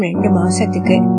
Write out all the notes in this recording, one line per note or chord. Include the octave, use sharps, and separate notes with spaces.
G2 F#3
A#2 F#3